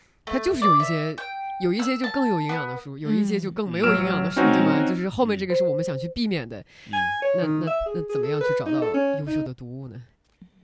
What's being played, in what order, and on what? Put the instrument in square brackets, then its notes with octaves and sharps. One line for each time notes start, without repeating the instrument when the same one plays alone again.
[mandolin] A3
D5
E5
G5
E6
A5
B3
[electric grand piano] A1 F#3 E6 F6 D7 E7
C4 C#4 D#4 F#4 C5
[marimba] C5
[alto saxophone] G#5
C#5
D#3
E5
G#4
G#4
A4
B4
D#4
A4
C#4
D#4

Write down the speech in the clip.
它就是有一些。有一些就更有营养的书，有一些就更没有营养的书，嗯对吗？嗯就是后面嗯这个是我们想去避免的。嗯那那那怎么样去找到优秀的读物呢？